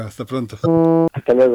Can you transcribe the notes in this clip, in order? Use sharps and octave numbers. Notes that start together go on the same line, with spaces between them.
E3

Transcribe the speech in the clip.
Hasta pronto. Hasta luego.